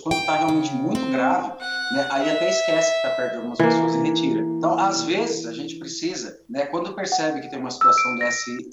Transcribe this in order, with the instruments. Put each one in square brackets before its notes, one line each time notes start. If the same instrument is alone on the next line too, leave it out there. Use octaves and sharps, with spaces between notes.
[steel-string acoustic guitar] G5
C#3
C4
[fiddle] F#5
E5
[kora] E3 A#3
[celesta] F#5
E6
D7
A#6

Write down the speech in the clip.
Quando está realmente muito grave, né, aí até esquece que está perto de algumas pessoas e retira. Então, às vezes, a gente precisa, né, quando percebe que tem uma situação dessa e